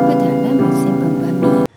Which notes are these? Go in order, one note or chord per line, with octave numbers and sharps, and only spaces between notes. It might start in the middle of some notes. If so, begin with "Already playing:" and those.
Already playing: C#3 E3 G3 B3 F5
C#3 E3 G3 B3
C#3 E3 G3 B3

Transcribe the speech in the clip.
ke dalam mesin pembuat mie.